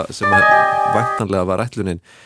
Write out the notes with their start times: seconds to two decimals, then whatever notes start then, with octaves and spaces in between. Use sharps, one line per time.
0.23 D5
0.32 G#5
0.42 D#5
0.51 G4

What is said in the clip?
sem að vantanlega var ætlunin